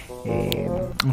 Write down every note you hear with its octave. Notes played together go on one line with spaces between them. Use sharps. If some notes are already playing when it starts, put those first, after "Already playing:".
B2
A#2
B2
C#3
F3
F#3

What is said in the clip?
eh,